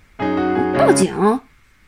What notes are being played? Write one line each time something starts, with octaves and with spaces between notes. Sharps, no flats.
F#2 F#3 D#4 G#4
F#4
G#4
C#3 G#3 C#4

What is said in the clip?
：“报警。”